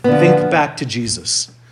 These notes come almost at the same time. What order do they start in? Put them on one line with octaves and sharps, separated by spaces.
B3 D3 F3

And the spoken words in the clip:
Think back to Jesus.